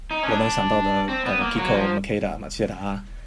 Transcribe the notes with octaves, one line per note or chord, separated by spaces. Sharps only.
D#4
C#4
D4
C4
B3
A#3
F#3
F3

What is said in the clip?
我能想到的，呃，Kiko、Makeda、马切达，